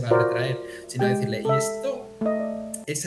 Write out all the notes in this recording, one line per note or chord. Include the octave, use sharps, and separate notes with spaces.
F4 F#4 A#4 C5 D5
G#3 G4 G5
A4 E5
A3 D#5
D5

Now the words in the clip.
va a retraer, sino decirle, y esto es